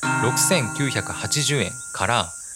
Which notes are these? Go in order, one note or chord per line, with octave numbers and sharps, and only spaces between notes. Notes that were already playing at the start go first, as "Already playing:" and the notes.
C3 D#3 F6 E7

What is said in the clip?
6980円から